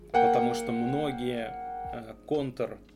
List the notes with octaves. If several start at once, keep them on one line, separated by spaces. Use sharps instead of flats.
A#3 F#5 G5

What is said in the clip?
Потому что многие э, контр